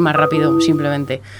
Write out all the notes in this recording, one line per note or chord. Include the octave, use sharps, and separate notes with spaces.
B4 D#6
E4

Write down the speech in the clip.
más rápido, simplemente.